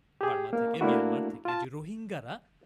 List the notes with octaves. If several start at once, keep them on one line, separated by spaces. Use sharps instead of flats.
G4 G#4
A#3
A3 A#3 D4 E4 F#4
F4 A5